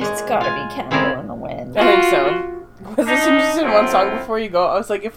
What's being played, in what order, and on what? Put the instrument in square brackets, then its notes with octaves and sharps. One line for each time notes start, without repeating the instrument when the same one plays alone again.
[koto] G#3
F4 G#5
C#3 C4 E4 G#4 A#4 D5
[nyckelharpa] F4 F#4
[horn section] D4 D#4
A2 F#3 C4 E4 F4